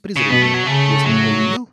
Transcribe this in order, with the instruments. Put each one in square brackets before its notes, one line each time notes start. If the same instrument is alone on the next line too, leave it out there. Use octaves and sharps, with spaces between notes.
[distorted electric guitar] C#3
[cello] B2 [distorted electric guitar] B3
[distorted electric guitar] A3
F#3
[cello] C#3 [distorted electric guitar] A3
[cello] A2 [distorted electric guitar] F#3